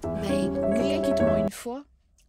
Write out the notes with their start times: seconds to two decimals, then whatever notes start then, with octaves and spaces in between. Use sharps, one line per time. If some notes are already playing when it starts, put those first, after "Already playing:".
0.03 E2 E4 E5
0.29 C#4 C#5
0.42 G3
0.55 C#5
0.63 E5
0.71 C#5
0.80 G3 E5
0.88 C#5
0.96 E5
1.03 C#5
1.11 E5
1.19 E2 C#5
1.27 E5